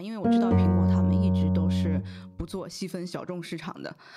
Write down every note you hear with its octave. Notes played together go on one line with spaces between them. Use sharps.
A#3
F#2